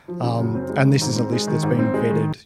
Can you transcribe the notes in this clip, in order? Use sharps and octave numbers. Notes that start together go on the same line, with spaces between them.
F3
C#3
F#2
C4
G#3
D#3
G#2
C4
G#3
D#3
G#2
C4
G#3
D#3